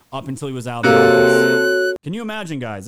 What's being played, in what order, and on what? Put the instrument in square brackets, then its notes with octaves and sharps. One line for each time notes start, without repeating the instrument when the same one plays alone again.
[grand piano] C3 A#3 [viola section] C4 A4 [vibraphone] F#4 C#5 [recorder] F#6